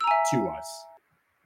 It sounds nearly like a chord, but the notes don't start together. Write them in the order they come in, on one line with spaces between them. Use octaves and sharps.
E6 A#5 G#5 E5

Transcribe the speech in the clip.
to us.